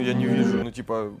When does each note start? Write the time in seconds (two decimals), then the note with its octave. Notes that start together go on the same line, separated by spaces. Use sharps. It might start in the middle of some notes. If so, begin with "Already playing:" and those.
Already playing: B2 G3 A#3
0.17 F#6